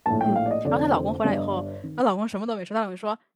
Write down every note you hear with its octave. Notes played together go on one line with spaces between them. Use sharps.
A#1 A2 A5
G5
F5
D5
D#5
F1 F2 D3 D5
C5
G1 G2 D3 D5
D#5
D5
D#3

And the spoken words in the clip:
嗯，然后她老公回来以后，她老公什么都没说，她老公说